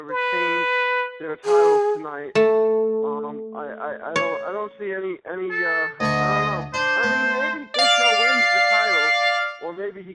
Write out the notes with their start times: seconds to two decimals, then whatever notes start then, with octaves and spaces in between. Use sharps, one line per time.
0.10 B4
1.45 G#4
2.35 A3
4.16 C#5
5.50 A4
6.00 D2 D3 D#5 C#6
6.74 D4 C5
7.03 A3
7.74 D5 F5